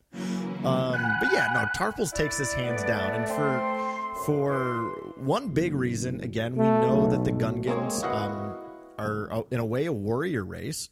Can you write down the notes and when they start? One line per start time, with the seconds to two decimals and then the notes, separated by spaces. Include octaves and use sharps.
0.11 C#3 E3 F#3 A#3 C#4 E4
0.93 F#5 G#5 B5 F#6
2.12 E4 D5
2.63 A3 B3
3.29 C4 C6
4.15 F#2
4.49 E3 C6
5.48 F#1
6.57 A3
6.92 B1
7.67 G#3 A#3 C4 G#4 C#5
8.03 E4 F#4 B4 D#5 F5 F#5